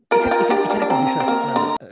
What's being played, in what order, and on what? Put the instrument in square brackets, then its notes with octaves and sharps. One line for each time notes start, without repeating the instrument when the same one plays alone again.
[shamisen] F4 A#4 [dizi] A#5
[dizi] G5
[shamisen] F4 A#4 [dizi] A#5
[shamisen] D4 G4
A#3 D4
D4
[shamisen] C4 [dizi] A#5
[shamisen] C4
A#3
D3